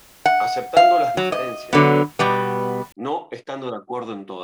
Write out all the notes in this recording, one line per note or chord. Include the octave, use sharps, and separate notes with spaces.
F#5
F5
F#3
D#5
D3 F#3 B3
B2 G3 B3